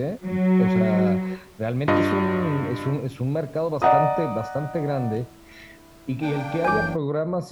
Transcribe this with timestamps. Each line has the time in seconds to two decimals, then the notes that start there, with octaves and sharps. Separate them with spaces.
0.23 F#3
1.88 G2 F4 D#5
3.82 D5 D#5 F#5 A#5 D#6
6.21 A#3 D4 G5
6.65 F#1 E3 C#4 G#5 D6 G6